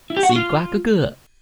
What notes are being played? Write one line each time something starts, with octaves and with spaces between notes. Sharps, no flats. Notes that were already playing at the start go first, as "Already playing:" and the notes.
E4
G4
F#5
F#4
F4